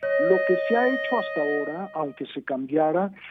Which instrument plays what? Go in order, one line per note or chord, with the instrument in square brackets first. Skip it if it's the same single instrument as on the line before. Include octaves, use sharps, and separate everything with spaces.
[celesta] C#5 [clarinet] D#5